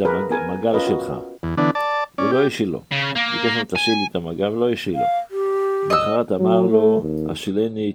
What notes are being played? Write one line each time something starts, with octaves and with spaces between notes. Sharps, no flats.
G#4 A#4 B4
B3 A#4 G#5
C#4 F4 A#4 B4 D#5
F#4
E2
D3 E3 B3 D4
D5 A5
C#4 D5
G4
C#3
A#3
G#5
F5
G4
D#5 E6
F#3
A3
D#2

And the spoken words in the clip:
המגל שלך, ולא השילו. ביקש ממנו, תשיל לי את המגל, ולא השילו. למחרת אמר לו, השילני